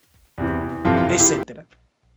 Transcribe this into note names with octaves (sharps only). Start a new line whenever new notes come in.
E2 C3 E3
F2 C3 E3 F4 A4
F4
F4
E4 G4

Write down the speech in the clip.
etcétera.